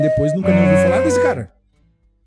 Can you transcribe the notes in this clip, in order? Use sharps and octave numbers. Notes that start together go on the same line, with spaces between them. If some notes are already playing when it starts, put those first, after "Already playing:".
Already playing: D#5
F#2 F#3 D5
C#5
C5
B4